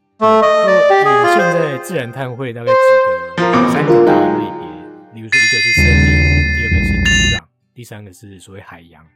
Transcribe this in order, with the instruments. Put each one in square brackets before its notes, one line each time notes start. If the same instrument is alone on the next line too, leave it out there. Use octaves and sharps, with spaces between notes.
[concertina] A3
D#5
D5
G4
G#4
F4
C5
[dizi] C5
[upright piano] F3 F4 A#4
A1 B2 D6
D3 G#3
[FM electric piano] F4 A#4
[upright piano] F#3 G#3 [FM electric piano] D#4 F5 G5
[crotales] A6 C7 D#7
[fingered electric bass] D#2 C#3 G3
A#1 E2
[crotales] A6 F7